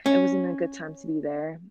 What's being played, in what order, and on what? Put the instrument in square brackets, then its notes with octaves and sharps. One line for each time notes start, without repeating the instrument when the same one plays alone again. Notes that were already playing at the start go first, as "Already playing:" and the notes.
[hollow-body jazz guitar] C#4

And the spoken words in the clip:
It wasn't a good time to be there.